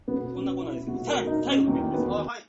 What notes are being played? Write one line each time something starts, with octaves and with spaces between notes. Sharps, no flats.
B2 F#3 B3
C#4
E4
B2 F#3 F#4
A#4
D#4
C#4
E2 D#3 F#3 A#3
B3